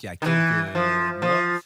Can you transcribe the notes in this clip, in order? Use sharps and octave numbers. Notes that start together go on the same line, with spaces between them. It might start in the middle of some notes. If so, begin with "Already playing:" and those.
D#3
E3
F3
F3